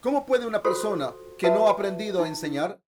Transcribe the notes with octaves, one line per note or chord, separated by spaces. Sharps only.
F4 F#4 A4 C5 C#5 C6
F#4 B4 E5 A5
D#4